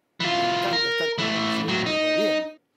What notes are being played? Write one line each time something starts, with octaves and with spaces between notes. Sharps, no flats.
E3 F4
A#4
E3 A3
A2 F#3
D#4